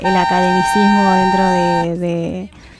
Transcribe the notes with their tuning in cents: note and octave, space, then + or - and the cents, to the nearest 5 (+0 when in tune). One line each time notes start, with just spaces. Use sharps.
G5 +0 A#5 -30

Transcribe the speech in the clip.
el academicismo dentro de, de-